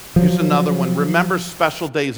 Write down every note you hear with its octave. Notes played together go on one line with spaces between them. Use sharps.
F3 F#3